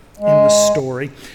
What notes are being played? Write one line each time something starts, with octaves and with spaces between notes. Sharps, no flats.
G#3